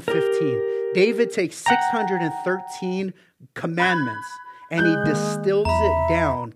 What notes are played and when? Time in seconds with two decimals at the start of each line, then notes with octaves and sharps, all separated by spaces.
0.08 G4 A#4
1.66 F#5 G5 A#5
3.79 B5 F#6 G#6
4.77 G#3 F#6 G6
5.04 D#3 A#3
5.65 E2 E5 A#5 B5